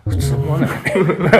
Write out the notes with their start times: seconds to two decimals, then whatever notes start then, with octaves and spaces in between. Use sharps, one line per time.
0.06 G#2
0.11 F#2
0.17 E2
0.22 C#3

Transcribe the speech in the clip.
普通思わないよね。